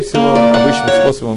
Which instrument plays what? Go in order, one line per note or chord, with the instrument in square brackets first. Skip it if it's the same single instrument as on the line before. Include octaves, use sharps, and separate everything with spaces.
[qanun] A#3
D5
F#5
C#5